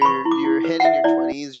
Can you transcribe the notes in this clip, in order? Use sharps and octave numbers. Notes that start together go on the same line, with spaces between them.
B5
B4 C#6
E4
D6
E4
B4
F#5
B4 E5
E4 D5